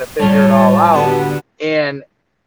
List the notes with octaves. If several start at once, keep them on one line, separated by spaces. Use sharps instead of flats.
A2 G3 F4 C#5 D5 A5
D3 B3 F#4 G4 D5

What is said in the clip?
to figure it all out and